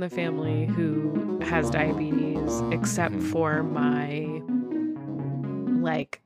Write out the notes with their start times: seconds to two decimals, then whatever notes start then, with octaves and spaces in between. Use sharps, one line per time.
0.11 B2
0.20 C#3 F#4
0.44 A#2
0.68 G#3
0.92 D#4
1.04 E3
1.15 D#3 G#3
1.28 F#3
1.39 D#2 E3
1.52 B2
1.63 A#2 C#3
1.78 F#2
1.86 G#2 E3
2.10 E2 C#4
2.23 F#2
2.34 C#2 G#2
2.46 A#2
2.58 B2
2.82 G#3
3.06 D#4
3.30 G#2
3.53 C#3 E3
3.62 B2
3.70 A#2
3.77 B2 B3
4.00 G#4
4.24 E3
4.48 C#3 B3
4.61 B2
4.71 A#2 D#4
4.96 C#3
5.07 G#2
5.15 E2
5.19 F#2 C#3
5.31 E2
5.43 F#2 G#3
5.67 B3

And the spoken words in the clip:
the family who has diabetes except Mhm. for my like